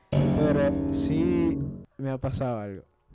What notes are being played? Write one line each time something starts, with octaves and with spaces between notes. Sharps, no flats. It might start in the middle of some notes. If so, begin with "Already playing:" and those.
F#1 D#2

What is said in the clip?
Pero sí me ha pasado algo.